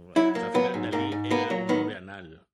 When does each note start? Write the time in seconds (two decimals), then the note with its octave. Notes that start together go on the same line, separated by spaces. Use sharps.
0.16 F#3 E4
0.35 A#3
0.54 F#3 B3
0.74 G#2
0.92 G#2 A#3
1.12 G#2
1.31 A#3 B3
1.50 F#3
1.69 D#3 B3